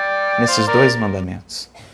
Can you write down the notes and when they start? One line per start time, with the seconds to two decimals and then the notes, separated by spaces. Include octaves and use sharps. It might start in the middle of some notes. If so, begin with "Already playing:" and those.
Already playing: D5 G5
0.48 C5 F5
0.67 A#4 D5